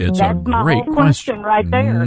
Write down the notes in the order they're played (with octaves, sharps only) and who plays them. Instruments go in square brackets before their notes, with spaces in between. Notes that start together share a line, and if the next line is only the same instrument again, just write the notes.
[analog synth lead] F#3
F3
D#4
C#4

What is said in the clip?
It's That's a my great whole question, right there.